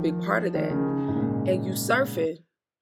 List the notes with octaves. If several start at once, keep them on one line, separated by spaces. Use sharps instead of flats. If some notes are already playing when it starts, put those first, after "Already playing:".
Already playing: D#3 F3
D#3
C#3
G#2
A#2